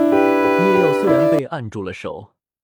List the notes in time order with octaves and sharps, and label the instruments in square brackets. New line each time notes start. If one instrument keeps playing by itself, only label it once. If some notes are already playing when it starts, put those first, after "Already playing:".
Already playing: [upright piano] D4 E4
[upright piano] G4 [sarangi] B4
[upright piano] G4
G4
[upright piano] E4 [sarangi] D5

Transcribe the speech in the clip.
叶耀虽然被按住了手，